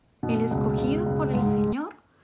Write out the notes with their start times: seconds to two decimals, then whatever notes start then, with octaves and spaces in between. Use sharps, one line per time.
0.23 B2
0.51 C#2
0.78 C#2
1.06 C#2
1.34 G#2